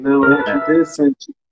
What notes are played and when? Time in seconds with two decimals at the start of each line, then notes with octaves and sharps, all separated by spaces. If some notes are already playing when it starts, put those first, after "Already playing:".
0.23 A#4
0.31 A5
0.39 B4
0.48 E5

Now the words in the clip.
não, é, é. interessante.